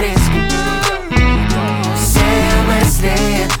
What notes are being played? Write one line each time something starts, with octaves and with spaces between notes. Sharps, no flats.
E2 B2
G4
B3
G#2
C#4 D#5
F#3 D#4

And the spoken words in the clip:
риски. Все мысли